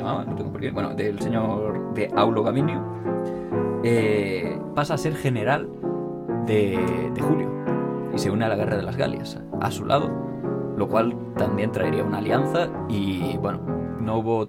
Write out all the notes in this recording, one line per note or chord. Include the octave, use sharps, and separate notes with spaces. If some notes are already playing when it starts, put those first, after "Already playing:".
Already playing: A#2 G3 C4
G2 E3 A3
E3 G#3 C4 E4 G4
E2 C3 F3 A3 C4
C#3 F#3 A#3
F3 A#3 C#4 F4
A2 F3 A3
F3 G#3 C4
G#2 F3 G#3 B3
D3 F#3 A#3 D4
D#3 F#3 A3 D4
F3 A3 C#4 F#4
C#3 F3 G#3 B3
D3 F3 G#3 C4 F4
A#2 F3 A#3
B2 F#3 A3
D3 G3 B3
C#3 F3 G#3 B3
D3 F3 G#3 C4
F2 C3 F3
E3 A3 C#4
G2 E3 A3 D4 F#4
C3 D#3 F#3 A#3 C#4
C3 F3 G#3 C#4
A#2 F#3 B3
A2 F#3 B3
D#3 G3 A#3
D#3 G3 C4 F4
F#2 D#3 F#3
F2 C3 E3 G#3 C4
E2 B2 G#3 C4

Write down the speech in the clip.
llamaba? Lo tengo por aquí. Bueno, del señor de Aulo Gaminio. eh, pasa a ser general de, de Julio y se une a la guerra de las Galias a su lado, lo cual también traería una alianza y bueno, no hubo